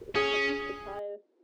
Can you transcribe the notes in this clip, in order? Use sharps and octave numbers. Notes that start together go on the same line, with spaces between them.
C#4 G#4